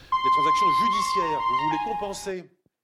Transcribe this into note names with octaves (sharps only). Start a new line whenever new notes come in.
C6
C6
C6
C#6
C6
A#5
C6
C6
A#5
G#5